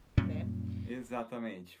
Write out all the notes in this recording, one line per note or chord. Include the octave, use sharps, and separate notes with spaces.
F#2 A#2 G3 C#4